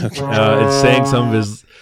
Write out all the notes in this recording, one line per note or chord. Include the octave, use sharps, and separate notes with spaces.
C#3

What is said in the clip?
Okay. Uh, it's saying some of his